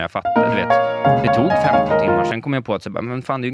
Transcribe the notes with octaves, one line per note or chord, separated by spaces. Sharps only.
F5
A#2 A#3 A#4 D#5
C#5 F5
D#2 C#3 G#3 C#5 F5
C#5 F5
D#5 G#5
G#5
D#2 D#3 G#3 C#5 F5
A#4 D#5
F4 A#4